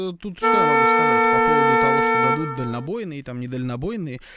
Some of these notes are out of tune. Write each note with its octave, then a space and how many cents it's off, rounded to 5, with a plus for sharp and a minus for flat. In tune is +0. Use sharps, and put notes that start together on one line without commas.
A#3 +45 A4 +35